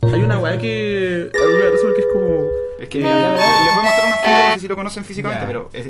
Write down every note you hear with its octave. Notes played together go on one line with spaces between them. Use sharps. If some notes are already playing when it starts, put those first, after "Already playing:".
A#2 C#5
G#4 B4 D6 A6 A#6
D#4
A5 C#6
E5
A3 F#4